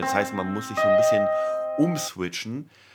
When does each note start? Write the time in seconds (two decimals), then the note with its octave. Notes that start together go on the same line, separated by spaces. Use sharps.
0.02 C4
0.77 D#5